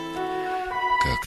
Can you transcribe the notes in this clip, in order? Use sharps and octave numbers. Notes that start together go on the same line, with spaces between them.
F#4
B5